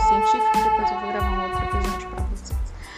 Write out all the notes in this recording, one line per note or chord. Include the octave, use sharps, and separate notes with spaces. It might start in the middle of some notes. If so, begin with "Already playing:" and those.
Already playing: A4
F#4